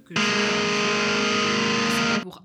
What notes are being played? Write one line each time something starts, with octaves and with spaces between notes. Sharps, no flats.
G#3 A#3